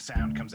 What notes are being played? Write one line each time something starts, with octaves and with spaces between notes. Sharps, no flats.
D2